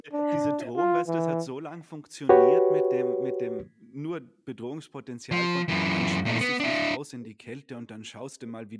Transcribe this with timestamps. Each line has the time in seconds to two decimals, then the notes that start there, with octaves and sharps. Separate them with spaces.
0.13 D4
0.76 F4
1.07 E3
2.29 F#4 G4 B4 C#5
5.31 F3
5.68 F#2 E3
6.26 A#2 A3
6.41 B3
6.60 D4 E4